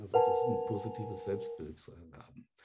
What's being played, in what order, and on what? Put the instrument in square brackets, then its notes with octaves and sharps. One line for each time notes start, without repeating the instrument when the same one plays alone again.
[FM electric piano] A#4 G#5 [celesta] B4 F#5 A5